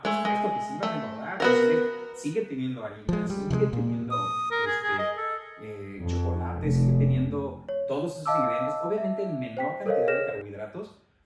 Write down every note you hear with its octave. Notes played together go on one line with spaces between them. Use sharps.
G#3 A3
G#3
A3
B3 F#4 A#4
F3 G#3
G3
C3 F3 F#3 G#3
A#2
D#6
A#4
G#4
G#4
D#5
A4
F2
F1
C#5
D#5 F5 A5 D6 E6
E5
C5 G5 B6
A4 A#4 C5 C#5 D#5 F5
G#4 C#5 F6 A#6 E7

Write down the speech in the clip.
por supuesto que sí vas a engordar. Si sigues, sigue teniendo harina, sigue teniendo este, eh, chocolate, sigue teniendo todos esos ingredientes, obviamente en menor cantidad de carbohidratos,